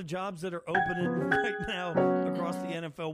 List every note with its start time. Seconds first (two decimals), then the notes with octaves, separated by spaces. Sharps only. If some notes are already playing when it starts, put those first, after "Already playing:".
0.75 F#5 G5 G#6
1.01 F3 B3
1.16 C#4 G4
1.31 G#4 G5 F#6 G#6
1.94 F#3 B3 C#4 F#4 C#5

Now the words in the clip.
of jobs that are open right now across the NFL.